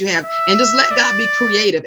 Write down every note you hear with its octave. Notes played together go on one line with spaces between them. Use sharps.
E5
D5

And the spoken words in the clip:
you have and just let God be creative